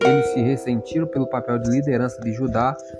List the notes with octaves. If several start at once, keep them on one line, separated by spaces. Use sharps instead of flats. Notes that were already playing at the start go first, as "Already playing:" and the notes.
A#4 F#5